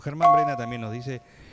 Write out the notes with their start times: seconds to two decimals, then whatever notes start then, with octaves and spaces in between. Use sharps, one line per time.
0.23 F5 C#6